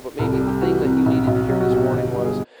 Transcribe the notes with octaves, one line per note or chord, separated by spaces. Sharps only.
C2 A4
G4
G3
G4
E3 F#4
C3
B1
B1
F#3 G4
F#4
B2 G4
G1
G3
G#4